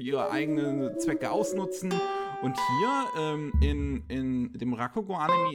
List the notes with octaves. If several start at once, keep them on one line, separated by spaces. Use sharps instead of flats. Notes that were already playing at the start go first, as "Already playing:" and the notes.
G#4
D5
D#4
D#4
E5
C#5
E4
D#4
C5
C#5
F#4
G4
B4
D2
C5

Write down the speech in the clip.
ihre eigenen Zwecke ausnutzen. Und hier ähm, in, in dem Rakugo-Anime